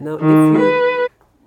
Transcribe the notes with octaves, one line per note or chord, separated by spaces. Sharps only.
D#3
B4